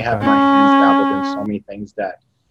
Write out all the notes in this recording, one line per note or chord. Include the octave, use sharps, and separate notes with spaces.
C#4